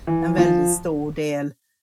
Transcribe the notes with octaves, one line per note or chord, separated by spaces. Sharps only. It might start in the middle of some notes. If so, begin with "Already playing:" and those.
E3
F3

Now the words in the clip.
en väldigt stor del